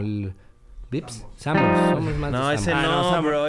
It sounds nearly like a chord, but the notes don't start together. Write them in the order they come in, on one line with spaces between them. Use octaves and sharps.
G3 D#4 F3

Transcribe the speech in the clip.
¿El Vips? Samuels. Somos más No, de ese Ah, no, bro.